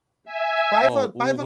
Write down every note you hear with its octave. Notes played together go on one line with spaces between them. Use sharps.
E5 G#5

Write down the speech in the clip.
Paiva, oh, Paiva o...